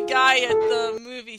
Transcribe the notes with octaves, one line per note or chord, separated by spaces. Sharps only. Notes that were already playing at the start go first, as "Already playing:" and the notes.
Already playing: F4 G#4
A4